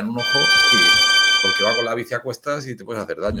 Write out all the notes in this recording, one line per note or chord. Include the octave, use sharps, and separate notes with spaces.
D6 G6